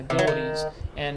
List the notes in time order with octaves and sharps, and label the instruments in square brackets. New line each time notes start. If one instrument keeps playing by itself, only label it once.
[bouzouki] C3
F#3
D#3